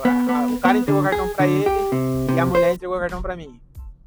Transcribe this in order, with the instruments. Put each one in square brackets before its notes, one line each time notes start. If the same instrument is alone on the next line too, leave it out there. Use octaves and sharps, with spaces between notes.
[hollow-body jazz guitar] B3
B3
B3
D3
G#4
D3
G4
C3
C3
C5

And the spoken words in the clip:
A, o cara entregou o cartão para ele e a mulher entregou o cartão para mim.